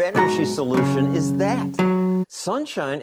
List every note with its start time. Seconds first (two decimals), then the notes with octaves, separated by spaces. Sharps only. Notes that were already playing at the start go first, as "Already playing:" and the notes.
0.15 B1 G#2 F#4 A#5
0.74 F#2 C#3
1.79 F#3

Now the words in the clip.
energy solution is that? Sunshine